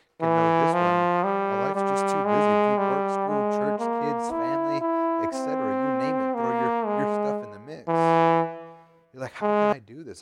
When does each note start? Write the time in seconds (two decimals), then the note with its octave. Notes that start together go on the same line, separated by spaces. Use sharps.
0.21 E3
0.73 F3
1.24 G3
1.75 G3
2.26 G#3
2.78 G3
3.29 G#3
3.79 A#3
4.31 E4
4.81 E4
5.33 C4
6.34 A#3
6.86 G#3
7.88 E3
9.42 G#3